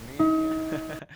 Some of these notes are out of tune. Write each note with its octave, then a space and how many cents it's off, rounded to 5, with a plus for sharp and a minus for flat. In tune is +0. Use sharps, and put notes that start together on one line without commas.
D#4 +35